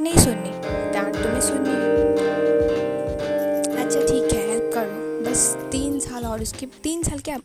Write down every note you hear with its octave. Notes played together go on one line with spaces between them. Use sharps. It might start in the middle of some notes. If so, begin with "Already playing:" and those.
Already playing: D#4
F2 C3 F3 C4
D3 G#3 D#4
G2 D3 G#3 D#4
D#3 G3 C4 D#4
D#3 G3 C4 F4
C3 G3 C4
D3 G3 D4
C3 D#3 G#3
D#3 G#3 C4
D#3 A#3 F4
C3 D#3 A#3 F4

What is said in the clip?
नहीं सुननी, डांट तुम्हें सुननी है। अच्छा ठीक है हेल्प कर। दो बस तीन साल और उसकी, तीन साल क्या?